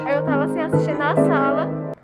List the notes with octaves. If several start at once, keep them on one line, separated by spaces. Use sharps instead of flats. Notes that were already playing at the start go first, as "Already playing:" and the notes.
Already playing: D#3 A#4 C5
C4
G#3
D#3 A4 B4
G#3 C4 D5 E5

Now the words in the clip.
Aí eu tava assim assistindo na sala.